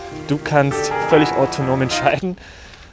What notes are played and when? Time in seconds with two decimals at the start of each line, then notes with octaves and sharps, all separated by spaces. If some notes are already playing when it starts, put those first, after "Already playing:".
Already playing: F4 G4
0.11 D#3
0.41 D#3
0.71 D3 G4 A4
0.91 G#4 A#4
1.01 F2
1.11 E4 F#4
1.31 F2
1.61 F2
1.91 D#4 F4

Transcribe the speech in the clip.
du kannst völlig autonom entscheiden,